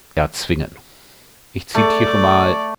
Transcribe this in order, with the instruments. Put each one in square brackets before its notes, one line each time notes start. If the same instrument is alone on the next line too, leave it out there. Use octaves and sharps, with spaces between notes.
[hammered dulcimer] A3 [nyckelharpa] D5